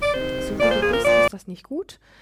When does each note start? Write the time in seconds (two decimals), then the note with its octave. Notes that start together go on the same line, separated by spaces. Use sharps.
0.03 D5
0.14 C3 D#3 C5
0.60 A#2 F3 D5
0.72 C5
0.83 G#4
0.94 A#4
1.05 A#2 F3 D5